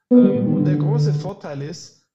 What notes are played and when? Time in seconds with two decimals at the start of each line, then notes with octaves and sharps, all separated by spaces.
0.11 B3
0.23 G3
0.35 A#2
0.47 D#3
0.58 D3